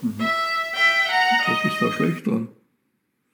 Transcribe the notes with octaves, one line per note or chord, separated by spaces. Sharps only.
E5
E5 G5
F#5 A#5
D#5